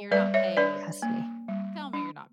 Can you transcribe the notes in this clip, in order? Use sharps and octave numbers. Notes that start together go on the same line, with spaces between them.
G3 B4 D5
C#5 E5
D4 B4 D5
A#3
G3
D4